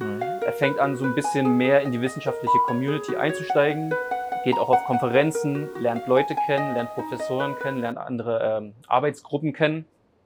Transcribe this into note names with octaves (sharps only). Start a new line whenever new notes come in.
F#4
F5
A#4
B4
F#4
B4
G#5
G#4
G#4
D#5
D#5
A#4
B5
C#5
G#4
F#4
C#5
F#5
F#5
B4
F#5
F#5
A#5
F#5
F#5
A#4
A#4
F#4
F#4
F5
G#5
G#5
D#5
D#5
D#4
D#5
B4
B4